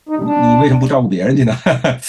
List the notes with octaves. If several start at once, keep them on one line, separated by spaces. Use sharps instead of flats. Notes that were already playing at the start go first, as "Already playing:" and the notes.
D#4
G3
D4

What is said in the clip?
你你为什么不照顾别人去呢？